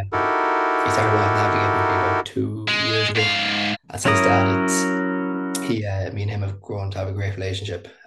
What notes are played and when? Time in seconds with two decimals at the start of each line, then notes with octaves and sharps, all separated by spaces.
0.13 D#4 E4 F#4 G4 A4 A#4
2.68 G#3
3.16 G#2 F5
4.05 F#3 C#4 E4 A#4 D#6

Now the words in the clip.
uh, he started off navigating with me about two years ago, and since that it's he uh, me and him have grown to have a great relationship,